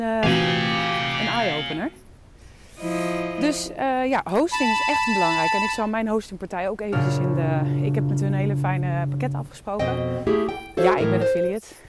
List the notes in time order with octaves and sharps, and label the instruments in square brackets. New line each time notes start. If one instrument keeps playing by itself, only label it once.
[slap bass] A#2 E3 [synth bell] A3 C4 F#4 [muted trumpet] G4 [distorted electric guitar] F5 G#5
[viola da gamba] F3 E4 D#5
[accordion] A5 B5
[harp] F#1 A#2 C#3 D4 F6
[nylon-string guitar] F2 B2 C4 D#5 G5
A3 A#3 E4 G4 G#4
G5
F#4 A4 C5 C#5 E5 F5
A2 E3 A3 D#4 E4 A#4
C5